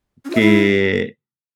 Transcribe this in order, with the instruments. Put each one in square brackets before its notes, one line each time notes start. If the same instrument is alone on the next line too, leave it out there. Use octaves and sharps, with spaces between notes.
[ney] C#4
F4
E5
E4